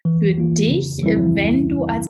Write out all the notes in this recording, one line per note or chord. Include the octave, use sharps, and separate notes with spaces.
E3
A#3 F4
C#3
E3 G3 C4 E4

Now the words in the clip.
für dich, wenn du als